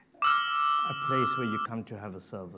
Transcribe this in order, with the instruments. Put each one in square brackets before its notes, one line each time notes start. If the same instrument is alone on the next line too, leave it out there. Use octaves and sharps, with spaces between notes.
[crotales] D6 E6 F6